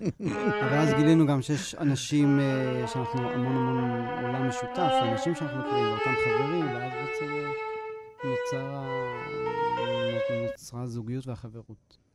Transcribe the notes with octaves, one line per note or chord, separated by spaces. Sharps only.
G#3
A3
G#3
A3
A#3
B3
A#3
B3
C4
C#4
D4
G#4
A4
G#4
F#4
A4
B4
B4
A4
A#4
C5
C#5